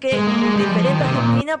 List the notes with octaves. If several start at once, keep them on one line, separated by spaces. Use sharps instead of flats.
G#3
A#3
G#3
G3
F3
D#3
C3
A#2